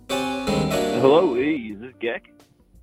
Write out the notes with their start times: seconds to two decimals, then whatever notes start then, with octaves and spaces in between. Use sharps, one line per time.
0.10 C4 G4 C#5 F#5 G#5 A5
0.47 D#2 D3 G3 G#3 C4
0.71 A#3 D4 F#4 C#5 D#5 E5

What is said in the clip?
Hello, hey, is this Geck?